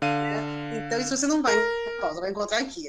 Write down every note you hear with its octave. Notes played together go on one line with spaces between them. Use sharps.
D3 F5 D#7
A#4 A#6